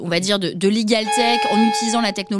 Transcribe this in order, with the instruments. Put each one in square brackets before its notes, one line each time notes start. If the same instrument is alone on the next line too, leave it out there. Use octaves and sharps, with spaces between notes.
[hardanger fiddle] A4 G#5